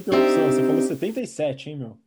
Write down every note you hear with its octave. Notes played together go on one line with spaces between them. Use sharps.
C4 D4 D#4 G4 C5 E5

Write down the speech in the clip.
interrupção. Você falou 77, hein, meu?